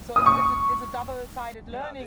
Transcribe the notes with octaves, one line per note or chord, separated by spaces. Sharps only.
D#6
C#6